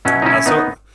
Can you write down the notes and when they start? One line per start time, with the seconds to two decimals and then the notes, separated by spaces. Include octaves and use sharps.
0.05 B2 F#3 C#4 E4
0.22 D#4
0.26 C#4 E4
0.46 B3 D#4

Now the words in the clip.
alltså,